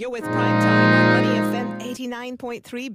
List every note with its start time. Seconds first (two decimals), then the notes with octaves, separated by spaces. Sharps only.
0.21 A#2 F3 G#3 C4 D#4 F4